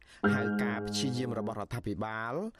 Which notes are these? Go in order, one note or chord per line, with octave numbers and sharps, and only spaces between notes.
G#2 F6 G6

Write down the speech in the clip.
ហៅការព្យាយាមរបស់រដ្ឋាភិបាល